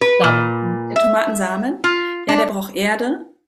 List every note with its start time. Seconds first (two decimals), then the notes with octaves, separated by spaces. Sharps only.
0.01 B4
0.24 A#2
0.96 E5
1.84 F4
2.29 D4